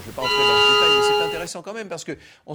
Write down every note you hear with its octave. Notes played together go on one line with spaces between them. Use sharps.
G#4 B5 F6